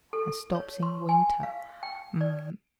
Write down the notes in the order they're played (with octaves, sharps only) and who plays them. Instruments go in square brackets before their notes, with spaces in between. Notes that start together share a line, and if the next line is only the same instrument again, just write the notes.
[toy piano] A4
C#5
C6
G#5
F5
G5
D5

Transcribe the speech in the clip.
and stops in winter. Um,